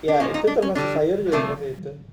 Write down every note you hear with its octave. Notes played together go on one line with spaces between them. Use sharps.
D4
A#2 F3 G#3 C#4
D#4
D4
C#4
D3 G3 D4
C3 F3 A3 D4